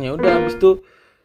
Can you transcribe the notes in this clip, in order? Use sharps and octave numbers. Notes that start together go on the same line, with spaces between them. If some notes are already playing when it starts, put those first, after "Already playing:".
A#3 B3 F4